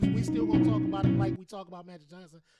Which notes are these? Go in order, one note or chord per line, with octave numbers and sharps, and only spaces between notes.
B2 F#3 G#3 C#4
D#4
E4
B2 F#3 C#4 D#4
B2 F#3 C#4 E4